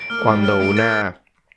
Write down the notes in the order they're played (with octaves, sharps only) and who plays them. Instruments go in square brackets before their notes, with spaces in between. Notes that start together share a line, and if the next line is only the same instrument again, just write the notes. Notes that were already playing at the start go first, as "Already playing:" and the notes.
Already playing: [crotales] D7
[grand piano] A#3 [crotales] F6
[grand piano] A3
[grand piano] G#3 [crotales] A6
[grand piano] G3
[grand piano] F#3 [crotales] F6
[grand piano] G3
[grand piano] G#3 [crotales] D7
[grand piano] A#3
[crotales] A6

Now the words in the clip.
cuando una